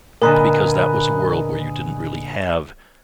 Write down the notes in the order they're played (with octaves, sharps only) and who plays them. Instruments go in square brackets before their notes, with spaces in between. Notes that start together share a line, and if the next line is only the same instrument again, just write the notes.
[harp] A#2 D3 [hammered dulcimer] G#4 B4 D#5 [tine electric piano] A#4 A#5 B5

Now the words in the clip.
because that was a world where you didn't really have